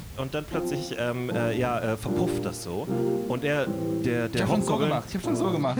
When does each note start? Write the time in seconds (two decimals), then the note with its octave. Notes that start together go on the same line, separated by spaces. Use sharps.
0.51 F3 C4 F4
1.30 A#2 F3 A3 D4 A4
2.08 A#2 G3 D4 F4 A#4
2.87 C3 G3 A#3 F4
3.66 A2 E3 G3 C4
4.44 C3 F3 A3 C4
5.24 A#2 A3 E4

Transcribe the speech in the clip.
und dann plötzlich, ähm, äh, ja, äh, verpufft das so. Und er, der, der Ich habe schon so Hobgoblin- gemacht. Ich habe schon so gemacht.